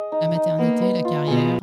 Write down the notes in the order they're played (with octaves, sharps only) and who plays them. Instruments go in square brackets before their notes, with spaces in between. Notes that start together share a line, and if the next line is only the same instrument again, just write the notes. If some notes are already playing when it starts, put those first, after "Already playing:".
Already playing: [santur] G#4 D#5
D#4
D#4
[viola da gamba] A#3 [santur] B3
[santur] B3
F4
[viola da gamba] B2 [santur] G#4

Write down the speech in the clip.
La maternité, la carrière.